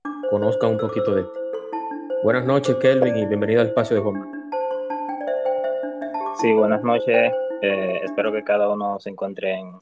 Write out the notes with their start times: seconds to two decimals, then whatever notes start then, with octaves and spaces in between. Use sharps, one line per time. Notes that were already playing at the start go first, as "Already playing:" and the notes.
0.05 D4 D6
0.23 C5
0.42 C5
0.61 C5
0.79 A4 E6
0.89 D6
0.97 C5 E6
1.07 D6
1.17 E4
1.36 C5
1.53 A4 C6
1.72 E4 A5
1.91 D4
2.10 C5
2.29 D4
2.47 D4
2.65 C5 D6
2.85 C5 D6
3.03 E4 D5
3.22 E4
3.41 E4
3.59 C5
3.77 E4 E5
3.96 G4
4.15 D4
4.33 D4
4.52 C5 A5
4.71 C5 C6
4.90 D4 A5
5.08 D4 G5
5.21 D5
5.27 C5 E5
5.45 C5 G5
5.64 C5 E5
5.83 D4
6.01 D4 E5
6.14 A5
6.21 G4
6.26 D6
6.39 E4 A5
6.58 C5
6.76 D4
6.94 C5
7.14 C5 G5
7.33 C5
7.50 E4
7.70 G4
7.89 G4 E5
8.07 D4
8.26 D4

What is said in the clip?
conozcan un poquito de ti. Buenas noches, Kelvin, y bienvenido al espacio de Juan Manuel. Sí, buenas noches. Eh, espero que cada uno se encuentre